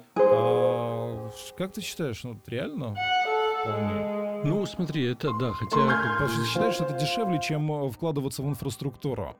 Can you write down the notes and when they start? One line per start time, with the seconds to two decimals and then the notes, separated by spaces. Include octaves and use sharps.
0.16 G#4 C5
2.97 F#5
3.29 A4
3.71 G#3
5.27 C6
5.72 A3 A#4 C6
5.87 G#5 C6 F6 G6 G#6
6.55 F4 C5